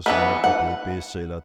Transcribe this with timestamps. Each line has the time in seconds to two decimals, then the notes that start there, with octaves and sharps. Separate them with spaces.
0.06 E3 B3 B4
0.44 F#5